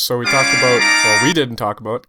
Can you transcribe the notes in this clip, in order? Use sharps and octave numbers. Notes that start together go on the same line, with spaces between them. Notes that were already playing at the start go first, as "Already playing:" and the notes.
G3 C#4 F4 F5 D6
D#4 F5 A5 A#5 D6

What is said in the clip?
So we talked about, well, we didn't talk about.